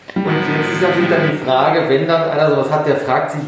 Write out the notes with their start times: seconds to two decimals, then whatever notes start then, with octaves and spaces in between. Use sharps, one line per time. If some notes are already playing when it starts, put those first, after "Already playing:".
0.16 G3
0.24 A2 F3 F#3 G#3 B3 E4
1.00 G3
1.23 F#3
1.48 F#3
1.73 E3